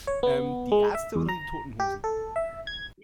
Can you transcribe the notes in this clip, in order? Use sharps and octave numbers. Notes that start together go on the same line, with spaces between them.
C#5
B3
G#3
E5
E2
A#5
G4
A4
E5
G#6